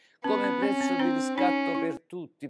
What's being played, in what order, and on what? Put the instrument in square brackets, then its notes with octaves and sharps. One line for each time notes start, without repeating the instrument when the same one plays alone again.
[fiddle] B3 [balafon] C#4
[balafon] C#4
[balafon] C4 [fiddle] C#4
[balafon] C4
[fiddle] C4 [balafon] D4
[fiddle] C#4 [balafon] D#4
[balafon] E4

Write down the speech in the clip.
come prezzo di riscatto per tutti.